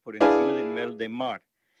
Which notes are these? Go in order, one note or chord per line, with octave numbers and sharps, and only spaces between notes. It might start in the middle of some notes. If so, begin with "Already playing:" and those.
D4 E4 G#4 B4 F5 G#5